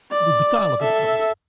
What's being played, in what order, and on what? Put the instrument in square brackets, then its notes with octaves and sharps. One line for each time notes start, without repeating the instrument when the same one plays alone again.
[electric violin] D5
A4 E5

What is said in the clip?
moet betalen voor de krant.